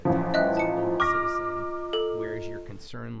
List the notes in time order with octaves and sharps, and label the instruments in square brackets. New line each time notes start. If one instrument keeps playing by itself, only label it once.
[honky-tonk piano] A1 E3 F3
[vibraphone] G3 B4 G5 [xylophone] D#5 E5 F#6
[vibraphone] F4 D#5 A#5 [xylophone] A5 C#7
[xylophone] C#6 [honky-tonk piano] D6 F6 A#6
[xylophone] A4